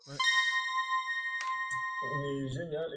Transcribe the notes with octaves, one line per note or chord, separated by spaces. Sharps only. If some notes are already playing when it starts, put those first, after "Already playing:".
C6 A#6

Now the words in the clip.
Ouais. Il est génial.